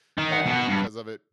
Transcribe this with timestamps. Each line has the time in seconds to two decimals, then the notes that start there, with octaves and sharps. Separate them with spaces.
0.18 D#3
0.32 F#5
0.46 B2 B3
0.68 G2